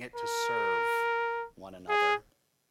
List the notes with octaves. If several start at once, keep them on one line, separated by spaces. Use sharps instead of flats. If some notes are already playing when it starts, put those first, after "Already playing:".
A#4
G#4